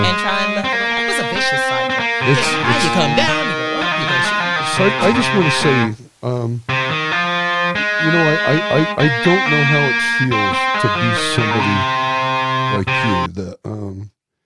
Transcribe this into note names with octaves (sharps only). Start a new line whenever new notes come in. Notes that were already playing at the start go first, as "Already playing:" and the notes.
Already playing: G#3
C4
A#3
C4
C4
A#3
C3
D#3
A#2
D#3
F3
D#3
F3
G#3
F3
D#3
C3
A#2
A#2
C3
C3
A#2
C3
D#3
F3
G#3
C4
A#3
C4
A#3
C4
C4
G#3
F3
D#3
D#3
A#2
C3
C3